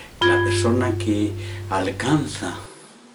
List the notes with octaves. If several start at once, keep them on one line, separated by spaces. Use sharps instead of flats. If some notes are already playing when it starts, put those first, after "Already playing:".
G2 F4 G#6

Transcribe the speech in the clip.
la persona que alcanza